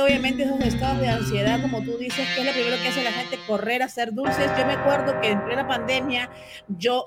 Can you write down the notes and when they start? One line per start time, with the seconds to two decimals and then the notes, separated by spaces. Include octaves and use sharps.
0.09 B3
0.61 C2 A#3
0.83 B2
1.11 C3
1.47 C4
2.10 F3
4.24 A1 F2 C3 D#5 G5 A6